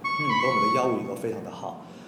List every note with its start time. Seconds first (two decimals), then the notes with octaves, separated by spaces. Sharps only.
0.05 C#6
0.20 C#6
0.29 B5
0.40 C#6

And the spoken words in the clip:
嗯，而我们的药物也都非常的好，